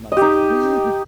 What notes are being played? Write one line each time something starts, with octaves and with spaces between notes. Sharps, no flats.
D#4 G4 D#5